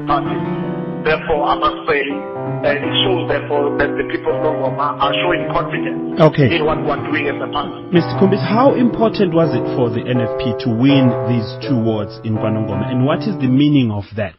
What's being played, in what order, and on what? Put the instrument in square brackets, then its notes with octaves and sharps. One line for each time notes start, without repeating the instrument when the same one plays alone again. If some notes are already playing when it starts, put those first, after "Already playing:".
Already playing: [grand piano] D3
E3
F3
F3
F#3
[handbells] B3 D#4 G4 B4 D5
E4 G4 C5
[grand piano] G3 [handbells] E4 G4 C5
[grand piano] C3
C#3
[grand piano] B2 [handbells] C4 D#4 F#4 B4
[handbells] C4 D#4 F#4 B4
[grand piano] C3 [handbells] G4 C5 D#5
[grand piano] C#3
[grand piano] D3 [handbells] G4 C5 D#5
[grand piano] D#3
[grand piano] E3 [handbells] B3 E4 G4
[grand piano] E3
[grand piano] D#3 [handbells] B3 E4 G4
[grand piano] C#3
A#2
[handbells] D4 G4 B4 D5 G5
[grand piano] B2 [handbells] D4 G4 B4 D5 G5
[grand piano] C3
C#3
D3
[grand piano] E3 [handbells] D#4 F#4 A4 C5
[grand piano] F3
D#3
[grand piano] C3 [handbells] D#4 F#4 A4 C5
[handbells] G4 C5 E5 G#5
[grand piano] B2 [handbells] G4 C5 E5 G#5
[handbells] E4 A4 C#5
[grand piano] C3 [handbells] E4 A4 C#5
[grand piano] C3
[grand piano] D3 [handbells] F#4 A4 D5 G5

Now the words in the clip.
party. Therefore, I must say it shows therefore that the people of Nongoma are showing confidence okay. in what we're doing as a party. Mr. Kumbis, how important was it for the NFP to win these two wards in KwaNongoma, and what is the meaning of that?